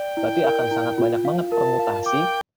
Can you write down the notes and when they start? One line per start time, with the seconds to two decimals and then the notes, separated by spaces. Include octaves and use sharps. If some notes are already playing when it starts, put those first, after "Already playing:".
Already playing: D5 G5
0.17 E4
0.44 A#4
0.71 E4
0.98 F4
1.25 F5
1.52 A#4 A5
1.79 F5
2.06 G5 D6